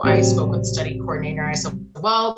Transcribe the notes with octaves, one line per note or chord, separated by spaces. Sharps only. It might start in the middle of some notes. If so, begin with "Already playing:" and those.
A1 C3 F#3 G3 C4